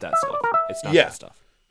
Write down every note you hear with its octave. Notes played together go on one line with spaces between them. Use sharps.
E5
C#5
D5
A#4
E5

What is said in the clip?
that stuff. It's not Yeah. that stuff.